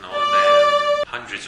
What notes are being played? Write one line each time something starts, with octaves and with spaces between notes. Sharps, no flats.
D5